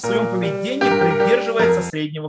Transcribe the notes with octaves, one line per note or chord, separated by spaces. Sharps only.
A#2 A#4
G3
G2 G4
A#4
G4
A#4
G3 G4
F2 A#4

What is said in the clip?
своем поведении придерживается среднего